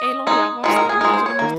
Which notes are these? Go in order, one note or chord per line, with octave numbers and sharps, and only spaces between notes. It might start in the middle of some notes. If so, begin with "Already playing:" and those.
Already playing: D#5
G#3 D#4
D#3 G#3 D#4
A#4
G#4
G#3 D#4 A#4
C5
C#5
A#3